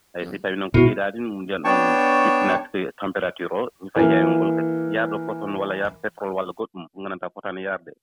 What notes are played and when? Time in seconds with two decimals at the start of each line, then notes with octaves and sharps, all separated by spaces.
0.74 B2 E4 F#4
1.64 B3 D4 C#5 G5 A5 C#6
3.96 E3 A#3